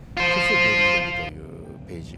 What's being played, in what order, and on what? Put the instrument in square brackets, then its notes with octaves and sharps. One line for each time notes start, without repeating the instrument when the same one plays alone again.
[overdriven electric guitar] F4 C5